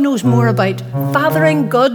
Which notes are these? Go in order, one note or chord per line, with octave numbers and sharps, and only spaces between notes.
B2
C#3
D#3